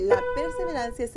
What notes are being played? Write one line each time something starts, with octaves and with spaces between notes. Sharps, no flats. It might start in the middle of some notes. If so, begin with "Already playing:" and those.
B4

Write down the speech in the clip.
la perseverancia es